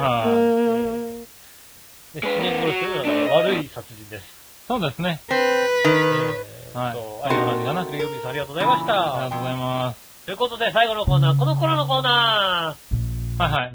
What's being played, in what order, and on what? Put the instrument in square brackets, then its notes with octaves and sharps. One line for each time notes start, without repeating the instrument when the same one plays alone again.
[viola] A#3
[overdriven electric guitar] G#3 B4
B3 A#4
F#3
A3 D4
D#5
B2 D#3
[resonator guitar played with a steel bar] C4 [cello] B4
[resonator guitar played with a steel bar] D#3
A3 C4 D#4 F#4 A#4
A#4
A#2 C#3 E3
F2 G5
[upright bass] C#3
A#1 A#2